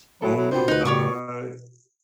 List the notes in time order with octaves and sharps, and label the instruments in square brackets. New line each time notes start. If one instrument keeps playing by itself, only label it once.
[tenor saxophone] F#3 [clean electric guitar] E4 A4
[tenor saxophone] F#3
[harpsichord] A#2 F#3 [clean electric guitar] D4 G4 B4 [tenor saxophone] C5
[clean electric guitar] D2 [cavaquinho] D#4 B4
[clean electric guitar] A2 C#3 [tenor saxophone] G4 [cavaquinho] C#5 D5 C#6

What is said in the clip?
Und äh,